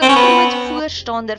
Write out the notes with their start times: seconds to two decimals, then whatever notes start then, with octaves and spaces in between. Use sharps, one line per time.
0.02 C4
0.09 C#4
0.16 B3